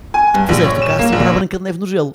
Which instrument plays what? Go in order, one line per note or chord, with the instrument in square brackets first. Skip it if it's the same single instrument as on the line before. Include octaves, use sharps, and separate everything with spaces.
[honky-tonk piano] G#5
G2
A#1
C#5
E7
A#3
A#1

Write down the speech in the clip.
fizeste o casting para a Branca de Neve no Gelo.